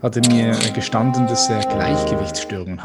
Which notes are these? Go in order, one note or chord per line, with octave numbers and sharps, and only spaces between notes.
G#2 D#3 G#3 A#3
G#3
C4
C4
D#2 D#3 G#3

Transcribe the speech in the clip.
hatte mir gestanden, dass er Gleichgewichtsstörungen